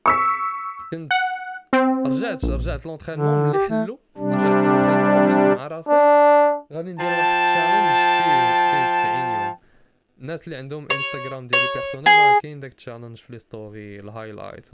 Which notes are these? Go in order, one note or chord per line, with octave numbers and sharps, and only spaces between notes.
C#6 E6 B6
F#5
C4
A#1
D3
G4
A3
C3 G3 D4
D4
F3 G5 A5
C#5
C#5
G#4